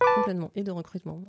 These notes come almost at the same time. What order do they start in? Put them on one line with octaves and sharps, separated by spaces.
B4 D6 A5